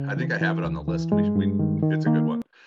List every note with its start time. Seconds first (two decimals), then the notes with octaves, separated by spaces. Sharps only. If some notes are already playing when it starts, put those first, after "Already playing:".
Already playing: C#3
0.17 E3
0.41 E3
0.64 D2
0.88 E3
1.12 G2 G#3
1.35 G2
1.59 D#3
1.83 D#3
2.06 D#3 A#3